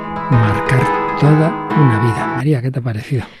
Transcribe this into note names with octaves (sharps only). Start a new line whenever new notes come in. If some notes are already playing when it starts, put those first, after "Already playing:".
Already playing: E3 G#3 G#4
E4
E3 G#3 D#4 D#5
G#4
B4
G#4
D#3 G#3 B3 E4 A4
G#4
G#4
D#3 G#3 B3 E4
E3 A3 E4 F#4
F#4
E3 A3 E4 F#4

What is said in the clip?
marcar toda una vida. María, ¿qué te ha parecido?